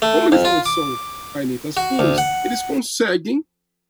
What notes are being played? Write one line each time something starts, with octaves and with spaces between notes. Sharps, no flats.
A3
F2
F4
D6
F#4
D2
F#5